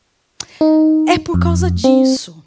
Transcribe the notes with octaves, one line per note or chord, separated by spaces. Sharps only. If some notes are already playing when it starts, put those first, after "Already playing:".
D#4
F2
C4